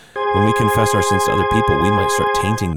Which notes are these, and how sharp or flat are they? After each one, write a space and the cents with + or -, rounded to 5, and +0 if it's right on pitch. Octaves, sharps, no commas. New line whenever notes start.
G#4 -20 C5 +0 G#5 +0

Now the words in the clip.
when we confess our sins to other people, we might start tainting